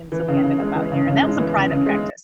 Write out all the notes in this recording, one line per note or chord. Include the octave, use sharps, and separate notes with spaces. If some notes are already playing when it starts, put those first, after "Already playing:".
E3
C#3
C#3
G#3
E3
C#3
C#3
G#3
E3
C#3
C#3
G#3